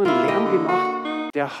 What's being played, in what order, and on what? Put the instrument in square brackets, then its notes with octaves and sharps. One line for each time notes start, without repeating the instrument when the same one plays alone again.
[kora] A#3 E4 [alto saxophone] F4
[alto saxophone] G4 [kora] D#5
[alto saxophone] D3
F#4
D#4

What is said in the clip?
einen Lärm gemacht, der